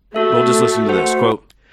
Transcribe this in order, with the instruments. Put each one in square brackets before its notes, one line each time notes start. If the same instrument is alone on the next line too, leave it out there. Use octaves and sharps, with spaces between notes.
[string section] A3 [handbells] F#4 A4 E5
[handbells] F#4 C5 F#5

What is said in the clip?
We'll just listen to this. Quote,